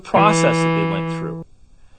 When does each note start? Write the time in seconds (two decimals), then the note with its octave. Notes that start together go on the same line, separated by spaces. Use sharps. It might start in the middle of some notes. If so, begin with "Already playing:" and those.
0.14 E3